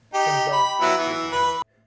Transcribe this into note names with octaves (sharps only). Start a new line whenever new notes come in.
D#4 G4
B5
F#3 B3 E4
E3
B4